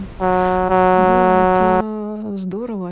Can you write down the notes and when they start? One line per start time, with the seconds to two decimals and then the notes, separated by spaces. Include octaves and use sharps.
0.20 F#3
0.70 F#3